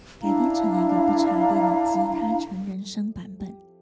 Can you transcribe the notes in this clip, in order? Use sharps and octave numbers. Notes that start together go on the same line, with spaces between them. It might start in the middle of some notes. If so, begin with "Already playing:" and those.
D4 E4 F5 A#5